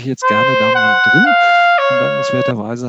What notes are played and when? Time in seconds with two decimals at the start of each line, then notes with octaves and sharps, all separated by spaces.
0.24 C5
0.75 F#5
1.26 F5
1.78 C#5